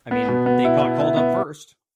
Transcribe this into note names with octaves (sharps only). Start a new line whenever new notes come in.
B3
B2
B3
E4
E4
E4
B3